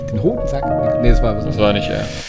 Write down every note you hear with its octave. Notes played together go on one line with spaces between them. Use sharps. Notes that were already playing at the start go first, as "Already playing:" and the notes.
Already playing: F1 D#2 D#3 C#5
B4
D#5
C#5
F1 D#2 D#3 F5
D#5
C#5
D#5
F1 D#2 D#3